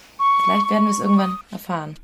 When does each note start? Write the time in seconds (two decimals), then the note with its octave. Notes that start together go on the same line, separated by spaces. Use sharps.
0.20 C#6
0.63 C#6
1.06 C#6
1.18 D#6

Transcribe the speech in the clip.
vielleicht werden wir es irgendwann erfahren.